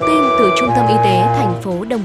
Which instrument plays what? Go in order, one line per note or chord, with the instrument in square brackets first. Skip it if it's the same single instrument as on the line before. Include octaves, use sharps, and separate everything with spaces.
[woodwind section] F#2 E3 D6
[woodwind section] A#2 [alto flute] G#5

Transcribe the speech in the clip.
tin từ Trung tâm Y tế thành phố Đông